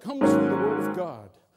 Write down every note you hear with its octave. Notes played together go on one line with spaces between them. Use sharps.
G#2 D#3 F#3 A#3 C#4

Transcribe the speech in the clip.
comes from the Word of God